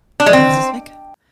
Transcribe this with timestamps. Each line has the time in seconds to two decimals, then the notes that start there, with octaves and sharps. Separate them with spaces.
0.20 D4
0.26 G#3
0.33 C4